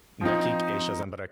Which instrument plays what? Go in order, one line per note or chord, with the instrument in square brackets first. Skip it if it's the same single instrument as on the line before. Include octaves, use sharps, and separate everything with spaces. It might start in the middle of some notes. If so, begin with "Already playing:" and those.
[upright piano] F3 C4 D#4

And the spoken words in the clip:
nekik, és az emberek